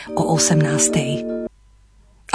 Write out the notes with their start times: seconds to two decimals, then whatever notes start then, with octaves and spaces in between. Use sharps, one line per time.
0.07 A#3 D#4 G4 D5
0.47 A#3 D#4 G4 D5
0.88 A#3 F4 A4 D#5
1.29 A#3 F4 A4 D#5